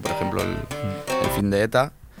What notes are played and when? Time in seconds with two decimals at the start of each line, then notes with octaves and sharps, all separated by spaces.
0.05 D#3 G3
0.39 G#3 A3
0.71 D3
1.07 F#3 C4 F#4
1.24 C3 G3 C4 E4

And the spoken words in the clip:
por ejemplo, el, el fin de ETA,